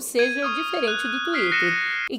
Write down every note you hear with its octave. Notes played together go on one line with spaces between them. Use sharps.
G#6 D#7
C#6 D#6 F6
F#6
F6 B6 C7 D7
F#6 A#6 C#7 D#7 E7